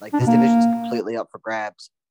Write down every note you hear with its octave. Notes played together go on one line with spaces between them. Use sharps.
D4
B2
A#3